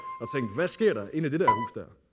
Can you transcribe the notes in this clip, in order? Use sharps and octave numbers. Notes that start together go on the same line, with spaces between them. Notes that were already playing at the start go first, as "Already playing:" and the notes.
Already playing: C6
B5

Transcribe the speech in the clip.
og tænkt, hvad sker der inde i det der hus der?